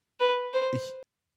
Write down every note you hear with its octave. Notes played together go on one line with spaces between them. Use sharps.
B4
C5